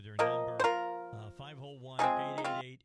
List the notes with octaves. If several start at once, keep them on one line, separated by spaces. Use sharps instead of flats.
F3 A#3 A#4 D#5
C5
F4 A#4
F3 G#3 C4 D#4 G#4
D#4
C4 F4